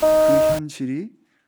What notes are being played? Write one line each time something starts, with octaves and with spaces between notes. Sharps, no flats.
D#4